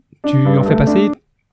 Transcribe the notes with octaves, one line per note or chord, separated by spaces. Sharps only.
D4
G2
A3
D4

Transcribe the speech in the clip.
Tu en fais passer